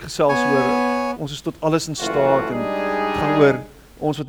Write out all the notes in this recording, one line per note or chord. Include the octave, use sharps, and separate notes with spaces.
B3 C#5 G#5
F#1 A2 E3 A3 F4 F#4
G3 G#3 D4 D#4 G#4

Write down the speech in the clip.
gesels oor ons is tot alles in staat en dit gaan oor ons wat